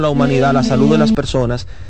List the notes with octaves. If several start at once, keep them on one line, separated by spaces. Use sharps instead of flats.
B3
A3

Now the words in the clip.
la humanidad, a la salud de las personas,